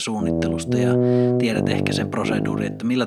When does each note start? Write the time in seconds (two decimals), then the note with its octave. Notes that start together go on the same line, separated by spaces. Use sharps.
0.19 E2
0.67 B2
1.52 G1
2.22 G#1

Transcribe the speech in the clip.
suunnittelusta ja tiedät ehkä sen proseduuri, että millä